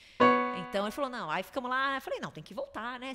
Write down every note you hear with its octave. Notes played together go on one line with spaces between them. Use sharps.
B3 C#5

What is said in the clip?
Então ele falou: não, aí ficamos lá. Eu falei: não, tem que voltar, né?